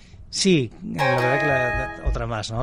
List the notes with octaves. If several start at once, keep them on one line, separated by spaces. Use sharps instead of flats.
A#4 C5 C#5 G5 G#5
E4 F#4 G#4 D#5 G#5